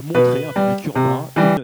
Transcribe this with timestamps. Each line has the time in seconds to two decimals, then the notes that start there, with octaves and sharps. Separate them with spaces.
0.14 B2 B4
0.56 G3
0.95 C3
1.36 E3 G3